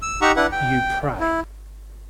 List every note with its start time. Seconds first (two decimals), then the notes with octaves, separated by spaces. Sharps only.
0.02 E6
0.21 D#4 G4 F#5 A#5 C#6 E6
0.36 D4 E4 B4 F#5
0.52 G5
1.20 E4